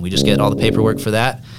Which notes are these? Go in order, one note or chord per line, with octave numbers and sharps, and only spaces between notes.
C#2
F#1